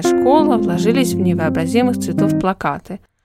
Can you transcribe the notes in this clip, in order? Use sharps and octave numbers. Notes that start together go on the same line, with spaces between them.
C4 F4
G#3
F3
G2
C4
G3
D#3 D#4